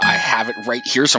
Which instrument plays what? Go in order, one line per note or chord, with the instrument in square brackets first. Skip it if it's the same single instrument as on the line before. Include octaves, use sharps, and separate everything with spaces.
[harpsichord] G#5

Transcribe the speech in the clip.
I have it right here, so